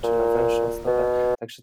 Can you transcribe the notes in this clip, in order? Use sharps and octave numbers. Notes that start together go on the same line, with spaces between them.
A#2
B2